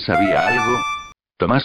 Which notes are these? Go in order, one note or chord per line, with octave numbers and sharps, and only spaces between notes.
F5
E5
F#5
A5
D6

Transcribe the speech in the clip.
sabía algo? Tomás